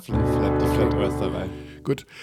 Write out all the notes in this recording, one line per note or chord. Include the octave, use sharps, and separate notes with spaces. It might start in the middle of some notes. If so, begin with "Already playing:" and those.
D2 B2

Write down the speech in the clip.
Flat, mhm. Flat, die okay. Flat Eartherei. Gut.